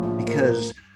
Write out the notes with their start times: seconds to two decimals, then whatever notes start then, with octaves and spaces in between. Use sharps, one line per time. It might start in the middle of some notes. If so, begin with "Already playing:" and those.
Already playing: A#1 A2 F3
0.26 A#4